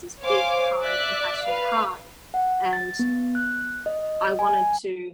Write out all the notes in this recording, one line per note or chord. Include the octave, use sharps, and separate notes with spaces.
C5 C#5 F5 G#5 D6
D5 E5 D6 F#6
B4 F5
F#5
A6
B3
F#6
D#5
G#5